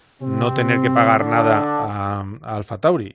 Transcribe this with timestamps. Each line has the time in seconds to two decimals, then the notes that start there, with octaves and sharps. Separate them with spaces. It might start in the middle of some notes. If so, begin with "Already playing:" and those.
0.21 C3 C4
1.18 D3 D4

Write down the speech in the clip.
no tener que pagar nada a, Alfa Tauri.